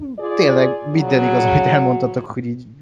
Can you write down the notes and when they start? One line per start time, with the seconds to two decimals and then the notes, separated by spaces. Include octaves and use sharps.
0.19 F4 G#4 D5
0.94 C#3 F#3